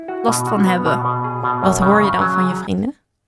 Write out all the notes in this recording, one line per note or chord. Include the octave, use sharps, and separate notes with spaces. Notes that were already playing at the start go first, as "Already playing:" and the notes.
Already playing: E4
F#4
B2
F#4
B3
B2
B2
G#4
B2
F#2
C#3
C#3
F#3
G#4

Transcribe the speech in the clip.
last van hebben. Wat hoor je dan van je vrienden?